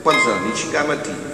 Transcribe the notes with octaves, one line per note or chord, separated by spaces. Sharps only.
G#4 C6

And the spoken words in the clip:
Quando saranno? 5 la mattina,